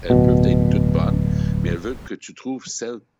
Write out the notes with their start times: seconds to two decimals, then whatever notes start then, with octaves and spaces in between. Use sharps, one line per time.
0.10 D1 B2